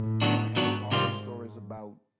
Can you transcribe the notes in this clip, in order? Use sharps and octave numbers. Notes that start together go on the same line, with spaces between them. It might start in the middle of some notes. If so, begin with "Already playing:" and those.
Already playing: A2
D#3 F#3 B3 D4 F#4
G#2 D#3 F#3 B3 D4 F#4
C3 D#3 G3 C4 F4